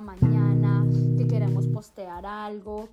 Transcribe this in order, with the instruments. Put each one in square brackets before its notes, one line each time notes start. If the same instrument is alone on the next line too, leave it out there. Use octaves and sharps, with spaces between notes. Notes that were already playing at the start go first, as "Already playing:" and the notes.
[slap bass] B2 D#3